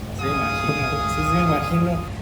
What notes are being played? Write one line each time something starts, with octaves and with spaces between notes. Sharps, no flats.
G#4 F5 D#6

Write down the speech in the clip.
Sí, imagino, sí, sí, me imagino.